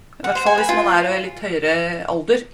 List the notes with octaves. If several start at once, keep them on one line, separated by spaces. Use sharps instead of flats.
F#5
C5
G#5
B4
F4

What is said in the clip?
I hvert fall hvis man er i litt høyere alder.